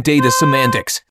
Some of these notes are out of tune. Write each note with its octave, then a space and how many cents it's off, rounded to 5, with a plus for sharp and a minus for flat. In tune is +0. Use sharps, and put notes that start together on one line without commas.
C5 -15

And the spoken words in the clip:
data semantics.